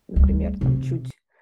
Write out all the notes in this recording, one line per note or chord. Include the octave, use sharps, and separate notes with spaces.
D2 G3
C3